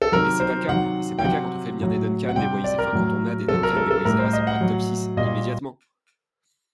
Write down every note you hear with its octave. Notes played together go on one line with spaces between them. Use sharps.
A4
C3 D#3 F#3 A#4
C5
C3 D#3 F#3 F#5
G5
C3 F#3 F#5
A2 F#3
F#5
C3 G3 G5
D5
A#4
A2 F#3
C3 F#3 A4
A#4
A4
A4
A2 G3 A#4
C5
D#5
F#5
A2 F#3
A#2 G3 D#5